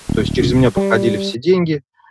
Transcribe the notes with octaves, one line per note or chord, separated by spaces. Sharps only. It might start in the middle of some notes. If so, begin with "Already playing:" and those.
D1
G3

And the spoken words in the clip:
То есть через mm-hmm. меня проходили все деньги,